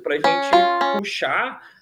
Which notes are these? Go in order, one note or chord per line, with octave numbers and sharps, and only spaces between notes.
C#4
F4
C#4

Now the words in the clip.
para a gente puxar